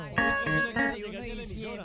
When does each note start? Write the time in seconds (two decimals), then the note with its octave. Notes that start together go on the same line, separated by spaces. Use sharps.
0.18 A#3 C#4 C#5
0.46 D#3 C#5
0.76 A#3 C#4